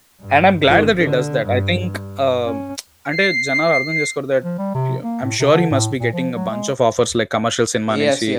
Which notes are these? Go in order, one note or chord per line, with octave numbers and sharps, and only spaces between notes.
G2
G#1
D3
G2
G2
C#4
C7
F3
G3
C3
A#3
A2
C3
D3
A2
A#2
F3
F#3
G#3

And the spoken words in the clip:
and I'm glad that it. Does that I think అంటే జనాలు అర్థం చేసుకోరు that I'm sure he must be getting a bunch of offers like commercial cinema నుంచి.